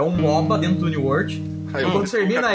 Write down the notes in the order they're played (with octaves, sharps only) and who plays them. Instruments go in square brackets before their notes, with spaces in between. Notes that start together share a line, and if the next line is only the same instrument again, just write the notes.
[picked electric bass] G2 D#3